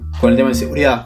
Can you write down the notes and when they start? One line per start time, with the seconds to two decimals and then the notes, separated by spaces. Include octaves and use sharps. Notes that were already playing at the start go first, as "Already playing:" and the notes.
Already playing: D#2
0.23 A#3 C5
0.54 D#2